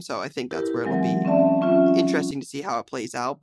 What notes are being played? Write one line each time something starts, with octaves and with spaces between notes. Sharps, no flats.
E4 G4 A#4 B4
E3 F#3 G#3 C4
C4 C#4 D5 E5 A5
F#3 C#4 F4 E5